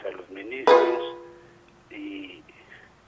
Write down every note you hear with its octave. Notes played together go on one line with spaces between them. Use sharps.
F4 G#4 B4